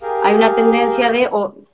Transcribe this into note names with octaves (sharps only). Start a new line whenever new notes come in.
G4 G#4 A#4 F5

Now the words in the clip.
hay una tendencia de o